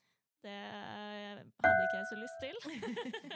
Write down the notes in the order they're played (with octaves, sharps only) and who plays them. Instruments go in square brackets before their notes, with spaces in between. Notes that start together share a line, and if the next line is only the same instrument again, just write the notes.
[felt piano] E5 G6 [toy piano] F#5 [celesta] F#6